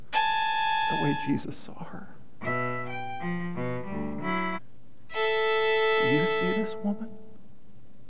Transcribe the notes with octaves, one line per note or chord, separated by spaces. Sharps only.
G#5 A5
B2 E5
G5
F3
B2
D2 G3
F#3 E4
A4 E5